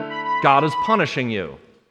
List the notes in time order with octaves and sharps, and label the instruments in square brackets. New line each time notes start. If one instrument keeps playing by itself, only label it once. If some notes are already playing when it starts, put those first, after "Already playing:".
Already playing: [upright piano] D3 A3 E4
[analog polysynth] B5
B5
C6
B5
B5
B5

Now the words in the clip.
God is punishing you.